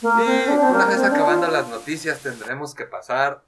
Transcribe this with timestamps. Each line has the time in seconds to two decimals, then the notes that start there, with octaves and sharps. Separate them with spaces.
0.02 A#3
0.25 C4
0.44 C4
0.48 D4
0.63 C4
0.72 A#3
0.95 C4
1.10 D4
1.26 F4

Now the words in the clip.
Y una vez acabando las noticias tendremos que pasar...